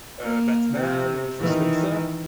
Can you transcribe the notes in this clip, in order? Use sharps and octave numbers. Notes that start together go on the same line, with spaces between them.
A#3
C3
D#3 E3